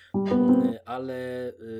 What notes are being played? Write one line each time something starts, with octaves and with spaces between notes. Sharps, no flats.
G3
B3
C4